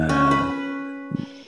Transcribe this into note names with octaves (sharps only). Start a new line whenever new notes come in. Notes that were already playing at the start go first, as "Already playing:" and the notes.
C#4
B4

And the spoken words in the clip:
eh,